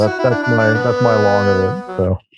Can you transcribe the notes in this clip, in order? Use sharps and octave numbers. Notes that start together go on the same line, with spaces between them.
E4
F#4
E4
D4
D4
D4
B3
F#3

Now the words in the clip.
go. That's that's my that's my long of it. So